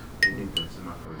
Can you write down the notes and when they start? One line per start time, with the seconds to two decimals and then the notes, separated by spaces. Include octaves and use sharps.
0.23 A#6
0.57 F#7